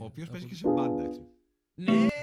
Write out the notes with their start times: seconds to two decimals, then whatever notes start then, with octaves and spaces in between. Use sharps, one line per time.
0.64 B3 D4 F4 G#4
1.88 C3 E3 G3 A3